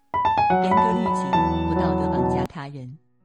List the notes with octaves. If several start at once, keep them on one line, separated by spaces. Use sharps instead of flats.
B5
A5
G#5
F#3 F#5
B5
A5
F#3
B5
E2 A5
F#3
B2